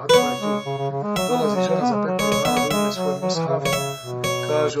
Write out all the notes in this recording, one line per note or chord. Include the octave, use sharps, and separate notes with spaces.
B4
B3 C#5
G#3
C#3
C#3
C#3
G#3
F#3 E5
B3
G#3
F#3
F#3
B3
G#3
F#3
G#3 C#5
C#5
B3 E5
C#5
G#3 E5
F#3
F#3
E3
C#3
C#3
C#5
C#3 E5
B2
C#5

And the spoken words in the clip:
hatma je tu. Dolazi žena za 15 dana da uzme svoj mushaf, kaže